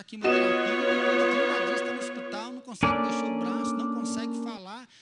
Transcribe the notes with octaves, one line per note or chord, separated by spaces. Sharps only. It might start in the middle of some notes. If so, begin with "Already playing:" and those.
B3 F4 F#4 C#5 D#5 E7
A#3 C#4 D4 A4 D5 G#5